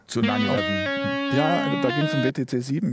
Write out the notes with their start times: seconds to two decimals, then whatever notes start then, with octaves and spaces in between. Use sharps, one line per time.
0.23 A#3
0.28 B3
0.57 D#4
0.86 C#4
1.89 F4
2.01 D#4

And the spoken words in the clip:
Zu 9-11. Ja, da ging es um WTC 7.